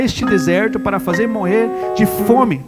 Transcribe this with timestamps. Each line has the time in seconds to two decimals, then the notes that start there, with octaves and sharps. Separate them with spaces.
0.23 C4 D#6 G#6
1.10 C5 A#6
1.46 F#4
1.82 A4 D#5 G#5
2.18 G3 G#3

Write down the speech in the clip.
este deserto para fazer morrer de fome